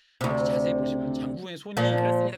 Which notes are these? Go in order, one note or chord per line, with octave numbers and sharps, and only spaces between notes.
D2 C3
A#2 F3